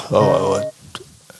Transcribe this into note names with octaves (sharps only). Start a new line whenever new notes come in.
C#3 D#5